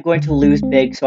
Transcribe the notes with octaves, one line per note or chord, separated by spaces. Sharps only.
D3
C2
G#3
C4